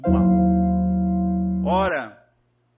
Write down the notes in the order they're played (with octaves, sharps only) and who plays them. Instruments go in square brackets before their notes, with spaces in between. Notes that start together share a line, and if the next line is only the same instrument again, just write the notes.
[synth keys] D#2 F#3 E4 C5 F5